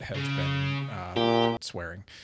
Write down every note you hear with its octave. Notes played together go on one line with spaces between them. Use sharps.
C#3
A#2 G4